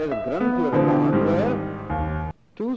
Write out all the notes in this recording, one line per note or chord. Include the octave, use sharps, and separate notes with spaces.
E5
B3
B2 D3 E3 F3 C4
G#2 D#3 G3
D#2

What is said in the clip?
is a granthi or a knot where two